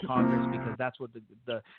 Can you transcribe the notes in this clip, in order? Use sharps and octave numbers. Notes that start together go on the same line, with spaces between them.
C2 C3 F3 A#3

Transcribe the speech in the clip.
Congress because that's what the, the